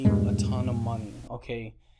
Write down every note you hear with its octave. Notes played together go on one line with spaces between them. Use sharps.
E2 G2 A#2 G#3